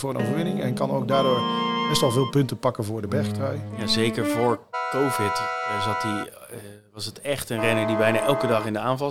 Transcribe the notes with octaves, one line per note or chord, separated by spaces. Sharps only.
G2 D3 G#3
F2 D3 A#3 C6
G#2
A3
D4
B4 E5 F#5 B5 F6
A3 D#4 E4 G#4 C6